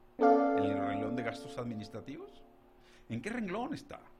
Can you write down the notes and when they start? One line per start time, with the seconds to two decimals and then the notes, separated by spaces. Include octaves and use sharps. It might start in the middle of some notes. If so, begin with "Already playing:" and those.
0.19 B3 C#4 A4 D5 F5